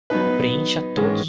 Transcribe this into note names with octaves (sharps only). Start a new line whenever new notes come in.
F#3 B3 D#4 B4
G#2 D#3 G#3 C#4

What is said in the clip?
Preencha todos